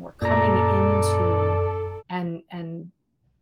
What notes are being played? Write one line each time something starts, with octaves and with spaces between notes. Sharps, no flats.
F#2 A#2 A4 D5 A#5